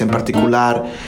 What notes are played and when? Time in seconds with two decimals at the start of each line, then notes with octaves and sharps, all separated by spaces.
0.08 A#2
0.33 A3 D#4 A#4